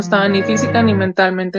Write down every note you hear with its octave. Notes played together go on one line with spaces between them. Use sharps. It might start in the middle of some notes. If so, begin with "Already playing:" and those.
Already playing: F3
G#2 D#3 A#3 C#5
G#2 D#3 F#3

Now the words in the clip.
estaba ni física ni mentalmente